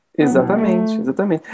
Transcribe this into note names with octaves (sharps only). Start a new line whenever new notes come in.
B3
F#3
B2
G3
A3